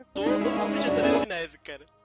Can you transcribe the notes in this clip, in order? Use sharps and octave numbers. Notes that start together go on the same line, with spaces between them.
D4
G#3 D#4
C#4 E4
G#3
C#4 E4
F#3 D4
B3 C#4 E4 G#4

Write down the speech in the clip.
Todo mundo tinha telecinese, cara.